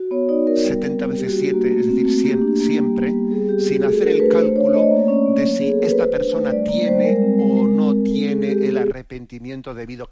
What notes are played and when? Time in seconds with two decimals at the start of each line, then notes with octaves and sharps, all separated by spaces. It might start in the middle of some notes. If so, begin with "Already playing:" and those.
Already playing: F#4
0.11 B3 C#5
0.29 D#4 D5
0.47 B3 A#4
0.64 G3
0.82 C4
1.00 G3
1.17 A#3 G4
1.27 F#4
1.35 D4
1.47 F#4
1.54 A#3
1.71 A3
1.89 C4
2.06 A3
2.25 A#3 G4
2.42 D4
2.60 A#3
2.78 G3
2.95 B3
3.13 G3
3.31 G3 G#4
3.48 C4 G4
3.66 F#4 G#4
3.80 G#4
3.84 A3 A4
4.02 D4 A#4
4.20 A3 B4
4.37 A3 C5
4.56 D4 C#5
4.73 A3 D#5
4.82 D5
4.91 A#3 C#5
5.08 C#4
5.26 A#3
5.44 F#3
5.60 B3 G#4
5.70 A4
5.79 F#4 A#4
5.89 B4
5.97 A3 C5
6.16 D4
6.33 A3
6.51 G3 D5
6.68 A#3 D5
6.86 G3 C5
7.04 G#3 A#4
7.22 C4
7.39 G#3
7.57 G#3
7.75 C4
7.93 G#3
8.11 G#3 A4
8.29 C4 G#4
8.46 G#3 G4
8.64 B3 G4
8.72 G#4